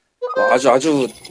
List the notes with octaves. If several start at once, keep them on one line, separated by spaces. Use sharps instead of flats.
B4
D#6
C5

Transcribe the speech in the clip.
뭐 아주 아주